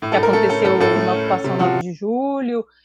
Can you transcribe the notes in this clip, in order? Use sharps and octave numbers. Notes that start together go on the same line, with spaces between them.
A2
A4
A2
A#4
A3 A4
C#4 A4
A2 A4
A2 A4
A3
C#4
C#4
C3
F3 F#4